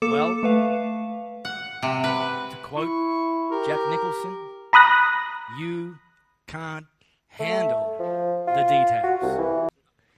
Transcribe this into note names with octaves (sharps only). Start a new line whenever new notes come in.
A#3 A4 D6 C#7 E7
A3 B4 F5
F#5
C3
B4
E4 C#6
G4 A#4
A#5 B5 D#6 F#6 A#6
A3
F3
F4
F#4
C2
E3